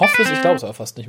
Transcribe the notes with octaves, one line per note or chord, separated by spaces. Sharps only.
D5
B4
C4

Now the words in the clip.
hoffe es, ich glaube es aber fast nicht.